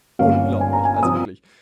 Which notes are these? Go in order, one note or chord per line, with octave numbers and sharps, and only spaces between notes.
G1 G2 G3 A#3 C#4 F5
G#5
A#5
G#5
F3 C4 D#6